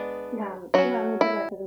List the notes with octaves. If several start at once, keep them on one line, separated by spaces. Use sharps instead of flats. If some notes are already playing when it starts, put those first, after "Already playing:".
Already playing: G#3 B3 D4
F#3 C#4 F#4
E4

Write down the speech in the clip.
Ihan, ihan noin peräkkäin,